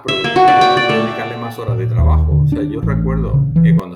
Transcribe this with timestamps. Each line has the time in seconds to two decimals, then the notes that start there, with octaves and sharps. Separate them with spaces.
0.08 E5
0.24 A#3
0.36 F#4
0.48 D5
0.61 G5
0.77 D5
0.89 A3
1.68 A#2
1.98 D#2
2.31 D3
2.52 D4
2.83 A1
3.33 C#3
3.56 E3